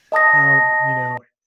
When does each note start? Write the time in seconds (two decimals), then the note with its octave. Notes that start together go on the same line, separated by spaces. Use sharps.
0.12 D#5 A5 D#6 A#6